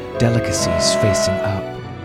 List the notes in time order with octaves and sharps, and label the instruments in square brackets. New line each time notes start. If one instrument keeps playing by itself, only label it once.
[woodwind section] E4 G#4 C5
[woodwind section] B2 G3 G#3 [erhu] E5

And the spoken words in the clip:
delicacies facing up.